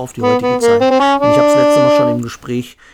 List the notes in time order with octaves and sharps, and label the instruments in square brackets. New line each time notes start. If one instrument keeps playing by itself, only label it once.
[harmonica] B3
B3
A#3
C4
C4
C#4
D4